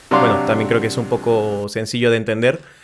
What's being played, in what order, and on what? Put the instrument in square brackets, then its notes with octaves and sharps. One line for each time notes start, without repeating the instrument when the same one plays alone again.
[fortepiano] C3 F#3 D4 F5 C6 D6